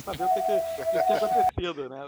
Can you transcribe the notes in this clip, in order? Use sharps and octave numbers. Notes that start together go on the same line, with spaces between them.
F#5
E5
F#5
E5
F#5
E5
F#5